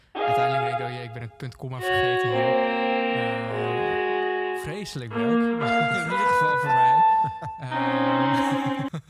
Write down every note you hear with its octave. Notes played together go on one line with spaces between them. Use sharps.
G#4 F5
F#4 C#5
A#3 C4
G#3 F#4
A#3
F5
B4
A5
C4 C#4 D#4